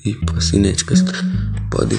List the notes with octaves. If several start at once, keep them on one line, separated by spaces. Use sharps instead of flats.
E2
F#3
G#1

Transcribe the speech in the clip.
hipocinéticas podem